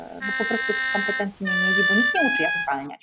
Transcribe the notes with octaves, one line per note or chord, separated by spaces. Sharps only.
C4
D5
G#5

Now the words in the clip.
y, bo po prostu tych kompetencji nie mieli, bo nikt nie uczy, jak zwalniać.